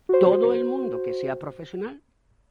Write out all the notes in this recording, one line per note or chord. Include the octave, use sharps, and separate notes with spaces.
F#4 C5